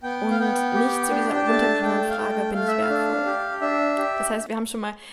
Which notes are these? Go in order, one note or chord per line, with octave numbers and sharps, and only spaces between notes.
B3 G5
F5
B3 G5
G4
D4
G5
A3 A5
A3 G5
F5
A3 G5
A3 F5
E5
F5
D4
G4
D4 E5
G4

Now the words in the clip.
und nicht zu dieser unterliegenden Frage, bin ich wertvoll? Das heißt, wir haben schon mal